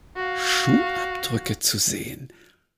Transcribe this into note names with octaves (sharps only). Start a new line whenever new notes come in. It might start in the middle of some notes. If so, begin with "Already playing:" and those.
F#4 F5